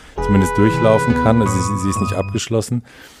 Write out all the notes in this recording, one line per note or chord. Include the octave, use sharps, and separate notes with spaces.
F1 G#4 B4
C3 E3
D2 B3
A2 C#6 D#6
A1 G2 D#7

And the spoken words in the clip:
zumindest durchlaufen kann. Also sie, sie ist nicht abgeschlossen.